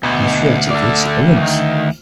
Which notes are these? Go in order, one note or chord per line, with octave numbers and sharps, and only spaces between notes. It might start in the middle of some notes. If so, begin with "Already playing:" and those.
D2 B2
A4 D5
D#3 E3